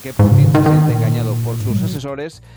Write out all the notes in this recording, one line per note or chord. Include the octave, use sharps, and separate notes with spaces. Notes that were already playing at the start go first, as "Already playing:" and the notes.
G#2
C#3
D#3
D#3
D#3
A#2
G#2
G#3
F#3